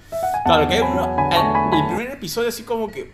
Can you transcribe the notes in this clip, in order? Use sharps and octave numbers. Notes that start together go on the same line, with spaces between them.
E5
F#5
G#5
E2 F#5 A5
F#3
G#5 B5
F#3
D3 G#5 B5
A5 C#6
A3
G#5 B5
F#3
G#5 B5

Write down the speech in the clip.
Claro, que hay uno. El primer episodio, así como que.